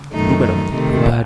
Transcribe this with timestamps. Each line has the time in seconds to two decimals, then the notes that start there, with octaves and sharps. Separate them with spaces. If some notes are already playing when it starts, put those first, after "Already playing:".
0.13 F#2 D#3 A3 D#4
0.43 D#4
0.73 C3 D#3 A3